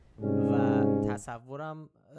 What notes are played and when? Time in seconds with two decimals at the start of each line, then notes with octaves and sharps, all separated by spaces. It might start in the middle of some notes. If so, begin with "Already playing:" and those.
0.20 G#2 C3 G3 C#4